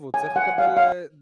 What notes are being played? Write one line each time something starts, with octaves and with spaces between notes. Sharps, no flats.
G#5
F#5
F5
F#5
F5